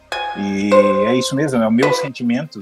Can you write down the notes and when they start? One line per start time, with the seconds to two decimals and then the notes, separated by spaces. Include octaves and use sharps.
0.12 G#5
0.72 C5
1.83 B4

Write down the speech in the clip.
E é isso mesmo, é o meu sentimento.